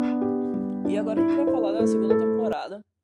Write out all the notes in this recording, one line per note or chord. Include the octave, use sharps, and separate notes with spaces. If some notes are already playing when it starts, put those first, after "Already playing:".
Already playing: B3 D4
G4
G3
D4
E4
C5
A3
A4